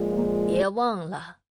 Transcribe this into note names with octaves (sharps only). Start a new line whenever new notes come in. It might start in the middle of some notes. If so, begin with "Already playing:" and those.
Already playing: A#2 F3 G#3
A#3